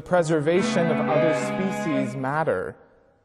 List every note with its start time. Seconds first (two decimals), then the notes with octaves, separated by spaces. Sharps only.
0.14 D#3
0.57 C#3 A3 B3
1.08 G4 D#5
1.41 G#3